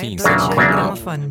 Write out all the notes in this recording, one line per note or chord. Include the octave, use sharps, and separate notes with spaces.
E2 C#3 F#3 A#3 D4
E2 C#3 F#3 A#3 D4